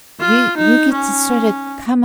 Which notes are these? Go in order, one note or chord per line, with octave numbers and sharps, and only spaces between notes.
F4
D#4
C#4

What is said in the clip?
you you get to sort of come